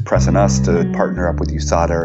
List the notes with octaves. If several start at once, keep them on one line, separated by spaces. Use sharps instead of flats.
C2
F#3
D2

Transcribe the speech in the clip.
pressing us to partner up with USADA or